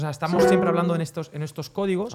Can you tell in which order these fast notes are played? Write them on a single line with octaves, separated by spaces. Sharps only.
F4 G3 B4 F#4